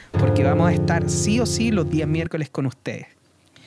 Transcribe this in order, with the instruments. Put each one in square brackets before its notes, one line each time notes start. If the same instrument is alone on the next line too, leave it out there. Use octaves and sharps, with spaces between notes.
[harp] F2 G#2 D3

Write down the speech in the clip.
porque vamos a estar sí o sí los días miércoles con ustedes.